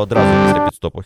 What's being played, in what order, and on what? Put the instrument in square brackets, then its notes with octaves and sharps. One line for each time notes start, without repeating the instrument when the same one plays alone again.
[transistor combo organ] G2 D3 G3 C4 G4 [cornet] D4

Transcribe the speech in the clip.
одразу після підстопу